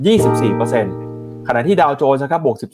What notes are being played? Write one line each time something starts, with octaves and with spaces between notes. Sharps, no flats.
A#2 D#4 G4 A4 A#4 D#5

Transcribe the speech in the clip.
24%ขณะที่ดาวโจนส์ครับบวก